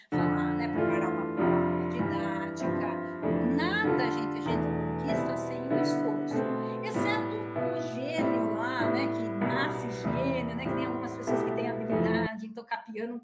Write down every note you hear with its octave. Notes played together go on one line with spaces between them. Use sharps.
F2 D3 F3
G2 E3 A3 D4 F4
F2 C3 G3 D4 F4
G2 E3 G3
G2 F3 C4 E4
F2 E3 A3 D4
D3 G3 D4 F4 A4
E2 B2 A3 D4
B2 G3 C4 E4
D3 G3 B3 E4
B2 A3 C4
A2 G3 B3
B2 B3 E4
A2 G3 C4 E4
A2 G3 B3 E4
C2 B2 G3
E2 C3 G3
A2 G3 C4
C2 B2 A3 E4 G4
F2 E3 A3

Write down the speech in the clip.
Falar, né? Preparar uma boa aula didática. Nada, gente, a gente conquista sem o esforço. Exceto o gênio lá, né? Que nasce gênio, né? Que nem algumas pessoas que têm habilidade em tocar piano.